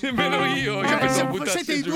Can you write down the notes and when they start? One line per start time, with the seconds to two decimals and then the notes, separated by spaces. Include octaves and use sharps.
0.18 F3 G4
0.32 G#4
0.39 C#3 G4
0.60 C#3
0.81 A3 C#4
0.88 D4
1.01 C#3 C4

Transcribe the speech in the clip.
Nemmeno io, io Cioè, pensavo se- buttassi siete i giù.